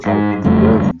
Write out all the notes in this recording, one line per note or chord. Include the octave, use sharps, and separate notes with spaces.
G#2
F#1 F2 G3 A3
D2 G3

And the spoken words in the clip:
try to pay my bills and